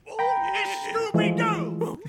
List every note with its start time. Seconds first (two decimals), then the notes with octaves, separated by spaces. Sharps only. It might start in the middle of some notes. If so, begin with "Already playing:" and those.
0.19 G5 A#5 B5
1.14 E3 F3 G#3 A3